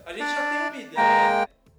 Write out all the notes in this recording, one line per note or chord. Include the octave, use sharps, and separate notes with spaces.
D4 D5
G#3 A#3 G5 A#5